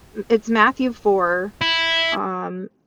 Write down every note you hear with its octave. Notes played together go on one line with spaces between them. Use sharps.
E4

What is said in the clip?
it's Matthew 4 um